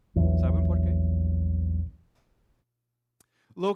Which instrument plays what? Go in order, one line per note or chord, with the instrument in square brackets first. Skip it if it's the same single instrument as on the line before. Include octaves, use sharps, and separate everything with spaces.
[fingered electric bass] A#1 E2 E3 F#3